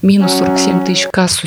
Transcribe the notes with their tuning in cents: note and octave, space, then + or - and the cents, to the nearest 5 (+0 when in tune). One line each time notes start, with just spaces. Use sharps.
F#3 +10 C#4 +0